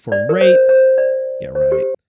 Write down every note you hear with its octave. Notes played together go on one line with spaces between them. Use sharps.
D5
A#4
C5
C5
D5
C5
G4